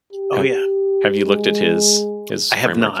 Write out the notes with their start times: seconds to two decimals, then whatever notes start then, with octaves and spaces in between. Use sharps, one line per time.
0.13 G4
1.25 G#3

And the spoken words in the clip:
oh yeah, have you looked at his his I have not.